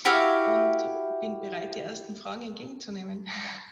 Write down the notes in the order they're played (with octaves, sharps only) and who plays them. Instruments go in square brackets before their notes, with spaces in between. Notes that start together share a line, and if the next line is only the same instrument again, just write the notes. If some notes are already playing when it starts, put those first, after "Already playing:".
[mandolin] E4 F#4 G4 F5